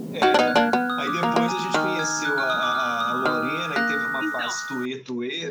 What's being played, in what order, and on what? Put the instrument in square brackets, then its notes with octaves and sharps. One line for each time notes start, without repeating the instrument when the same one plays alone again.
[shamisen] D#4 F#4 [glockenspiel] F6 G#6
[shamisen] D4
B3 D#4
[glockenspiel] F#6
[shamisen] A#3 D4
[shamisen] B3 [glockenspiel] F6
[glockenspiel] D#6
D6
[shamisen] A#3 [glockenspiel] A#5
[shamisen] A#3
[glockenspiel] G#5
[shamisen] D#3 [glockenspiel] F6
[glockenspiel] F6 G#6
F#6
F6
D#6
D6
F6
D#6
[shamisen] D#3 [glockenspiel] F6
[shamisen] A#3 [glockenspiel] F#6 A#6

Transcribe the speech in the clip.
É, aí depois a gente conheceu a, a, a Lorena e teve uma então, fase tuê-tuê,